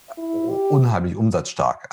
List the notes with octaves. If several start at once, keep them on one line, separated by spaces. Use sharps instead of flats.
E4
G4